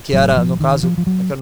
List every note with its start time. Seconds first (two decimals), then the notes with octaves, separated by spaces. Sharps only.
0.13 A1 A2 F#3
0.37 F3
0.60 D#3
0.83 F3
0.98 F3
1.07 F#3